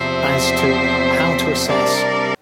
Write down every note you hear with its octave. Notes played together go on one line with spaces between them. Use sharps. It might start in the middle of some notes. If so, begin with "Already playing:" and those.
Already playing: E2 C3 F3 C4 C5 E5
C3 G3 D4 A#4 D5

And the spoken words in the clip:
as to how to assess